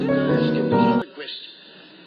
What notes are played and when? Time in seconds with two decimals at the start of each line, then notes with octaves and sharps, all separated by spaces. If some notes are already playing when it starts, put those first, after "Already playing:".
Already playing: D3 F#3 A3 C4
0.09 C#5
0.29 D#3 F#3 A#3 B4
0.72 B2 G3 A#3 A#4